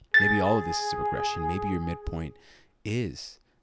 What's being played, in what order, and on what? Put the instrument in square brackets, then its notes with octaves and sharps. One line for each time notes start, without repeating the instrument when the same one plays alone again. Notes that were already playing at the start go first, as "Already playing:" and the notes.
[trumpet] G#4 [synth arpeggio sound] A6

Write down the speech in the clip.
Maybe all of this is a regression. Maybe your midpoint is